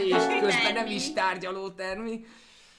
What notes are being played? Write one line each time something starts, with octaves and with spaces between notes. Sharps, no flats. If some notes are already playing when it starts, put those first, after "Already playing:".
C#4 F#4 A4 E5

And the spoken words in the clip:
És közben nem is tárgyalótermi.